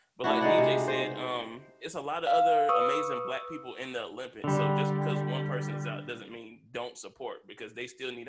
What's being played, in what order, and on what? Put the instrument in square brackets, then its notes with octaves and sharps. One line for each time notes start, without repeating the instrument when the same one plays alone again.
[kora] A3 D4 E4 F#4
G#3 D#4 D5 F#5
C3
C5
[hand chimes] F5
B4 C#6 D#6 E6
[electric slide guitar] D3 G3